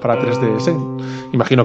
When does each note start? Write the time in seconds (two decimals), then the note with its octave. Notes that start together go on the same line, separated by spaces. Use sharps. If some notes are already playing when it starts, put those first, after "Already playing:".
0.13 C3 B4